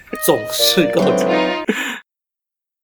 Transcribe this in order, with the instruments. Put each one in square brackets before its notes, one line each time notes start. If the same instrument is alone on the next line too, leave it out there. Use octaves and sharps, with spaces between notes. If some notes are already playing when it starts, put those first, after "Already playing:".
[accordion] D#5
[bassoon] A#2 [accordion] D5
[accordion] G#2 D3 [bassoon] E3 [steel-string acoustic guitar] F#3 C4
[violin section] D#4 F4